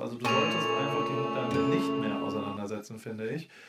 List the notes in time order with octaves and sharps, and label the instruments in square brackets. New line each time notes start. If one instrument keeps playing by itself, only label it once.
[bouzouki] A#2 C#4 [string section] A3 [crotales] C#6 F7
[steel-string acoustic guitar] C#3 A4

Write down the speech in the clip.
Also du solltest einfach dich damit nicht mehr auseinandersetzen, finde ich.